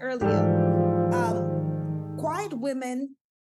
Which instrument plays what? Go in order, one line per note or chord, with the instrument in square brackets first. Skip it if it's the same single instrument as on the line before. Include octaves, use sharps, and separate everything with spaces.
[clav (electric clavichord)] G#2 G3 [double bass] E3 [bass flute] F3 [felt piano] G4 A4
[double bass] D#3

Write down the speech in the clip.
earlier um quiet women